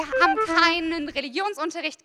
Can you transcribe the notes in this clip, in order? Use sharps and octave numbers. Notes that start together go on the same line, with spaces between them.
C5
G5
A4
E4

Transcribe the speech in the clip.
haben keinen Religionsunterricht